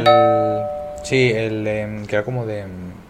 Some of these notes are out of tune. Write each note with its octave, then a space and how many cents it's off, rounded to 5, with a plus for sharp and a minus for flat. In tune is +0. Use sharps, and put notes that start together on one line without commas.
D5 +10 F#5 +0 E6 -40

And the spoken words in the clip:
el- Sí, el em, que era como de.